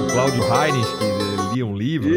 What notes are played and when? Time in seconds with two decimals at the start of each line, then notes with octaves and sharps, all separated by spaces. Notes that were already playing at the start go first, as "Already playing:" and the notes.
Already playing: E2 C3 F#3 C4
0.09 E5
0.27 D5
0.42 C5
0.55 B4
0.69 F#4
0.83 A4
1.01 C5
1.20 A4
1.38 F#4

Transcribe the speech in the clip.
o Cláudio Heinz que eh, lia um livro, né?